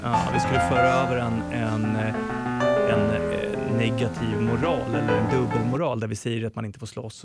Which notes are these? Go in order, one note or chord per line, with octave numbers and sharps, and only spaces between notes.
F2 A5
F2
G#5
F2
F5
F2
F3 F5
F2
F2
F2
D4
D4
D4
B2
B2
A3
B2
B2
C3 D5
G#3
E2
G#3
G#3
G#3
C3
C4
C4
E2
E2
G#3
E2
C4
C4
D3
F2 B4
D3
A4
F2
A4
D3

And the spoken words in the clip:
Ja, vi skulle föra över en, en, eh, en eh, negativ moral, eller en dubbelmoral, där vi säger att man inte får slåss